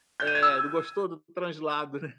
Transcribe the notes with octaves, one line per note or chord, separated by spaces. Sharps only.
G6
D#7
G#6
E6